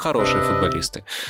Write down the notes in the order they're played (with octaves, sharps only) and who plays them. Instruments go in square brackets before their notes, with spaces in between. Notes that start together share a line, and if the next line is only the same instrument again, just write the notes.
[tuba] C3 [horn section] D4 B4 [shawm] D#5 [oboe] E5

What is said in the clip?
хорошие футболисты.